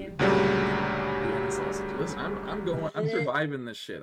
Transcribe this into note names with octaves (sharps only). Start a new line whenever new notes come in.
D2 A#2 C#3 F#3 G3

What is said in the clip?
and preserved food. Vienna sausages. Listen, I'm I'm going I'm surviving this shit.